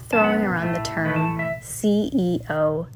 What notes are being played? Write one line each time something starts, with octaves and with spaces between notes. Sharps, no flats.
F#2 D3 B3 A5
F#5
A2 A3
A2 E3 A3 B4
A5
E5